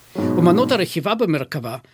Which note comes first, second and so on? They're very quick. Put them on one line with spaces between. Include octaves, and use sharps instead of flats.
F#3 G#2 B2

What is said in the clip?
אומנות הרכיבה במרכבה